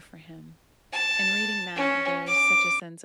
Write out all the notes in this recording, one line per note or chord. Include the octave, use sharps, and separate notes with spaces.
A5
C#4
D6